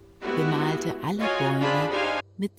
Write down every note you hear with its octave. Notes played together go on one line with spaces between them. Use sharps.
G#3 B3 E4 F#4 G4
F4 F#4 C#5 D#5 F5 G#5
C4 D4 F4 G#4 A5 B5
D4 D#4 G4 C5 F5 G#5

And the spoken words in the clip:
bemalte alle Bäume mit